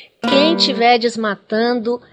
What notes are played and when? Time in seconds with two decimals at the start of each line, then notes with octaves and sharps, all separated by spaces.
0.24 A#3
0.28 B4
0.31 G3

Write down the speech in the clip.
Quem estiver desmatando